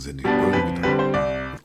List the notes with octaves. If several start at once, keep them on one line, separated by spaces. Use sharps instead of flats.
B2 G3 B3 D4
F2 B4
D3 G3 C4 B4
C5
C2 D5